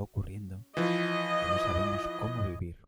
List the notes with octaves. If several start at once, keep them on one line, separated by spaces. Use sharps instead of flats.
E3 F3 D#5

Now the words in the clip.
ocurriendo que no sabemos cómo vivir